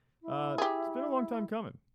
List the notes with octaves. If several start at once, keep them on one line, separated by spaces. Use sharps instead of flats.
E4
G4 G#4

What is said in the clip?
Uh, it's been a long time coming,